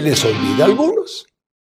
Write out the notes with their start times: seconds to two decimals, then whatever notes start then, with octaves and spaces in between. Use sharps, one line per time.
0.13 G3
0.20 C#3
0.26 G3
0.32 A#2
0.38 C3